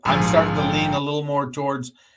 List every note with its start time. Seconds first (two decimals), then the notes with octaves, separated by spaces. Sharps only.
0.05 A#1 G#2 F3 G#5
0.59 G5